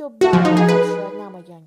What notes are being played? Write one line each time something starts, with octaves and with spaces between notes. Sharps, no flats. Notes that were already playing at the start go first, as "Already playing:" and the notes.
F#4
F3
D#4
G#4
B4